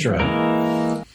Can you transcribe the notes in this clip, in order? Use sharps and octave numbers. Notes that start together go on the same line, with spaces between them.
E3 G#3 A#3 A#4